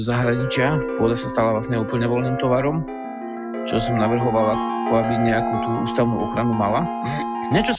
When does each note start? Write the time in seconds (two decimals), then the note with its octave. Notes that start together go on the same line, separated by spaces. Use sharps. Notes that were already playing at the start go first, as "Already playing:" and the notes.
0.22 G4 A#4 C#5
0.39 C4 C5
0.55 E4 A#4
0.72 C4 A#4
0.89 G4 C5
1.05 C4
1.22 E4
1.38 C4
1.55 G4 A#4
1.72 C4 C5
1.88 E4 A#4 C#5
2.04 C4 A#4 C#5
2.21 G4 C#5 F5
2.39 C4
2.54 E4
2.71 C4
2.88 G#4 E5 G5
3.04 A#3
3.21 F4
3.37 A#3
3.54 G#4 C5 E5
3.70 A#3 C#5 F5
3.87 F4 E5 G5
4.04 A#3 G5 A#5
4.20 G#4 G5 A#5
4.37 A#3 A#5 C#6
4.53 F4 G#5 C6
4.70 A#3 G5 A#5
4.86 G#4 E5 G5
5.03 A#3 C#5 F5
5.20 F4 E5 G5
5.36 A#3 F5 G#5
5.53 G#4 C#6
5.64 C6
5.70 A#3 A#5
5.86 F4 G#5 C6
6.03 A#3
6.20 G#4 G#5 C6
6.36 A#3 G#5 C6
6.52 F4 G5 A#5
6.69 A#3 F5 G#5
6.85 G#4 G#5 C6
7.02 A#3 G#5 C6
7.19 F4 G#5 C6
7.35 A#3 G5 A#5
7.51 G#4 F5 G#5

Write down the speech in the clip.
zahraničia, pôda sa stala vlastne úplne voľným tovarom, čo som navrhoval ako aby nejakú tú ústavnú ochranu mala. Niečo